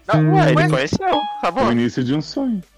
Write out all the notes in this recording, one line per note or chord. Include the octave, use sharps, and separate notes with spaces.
D#3
G#5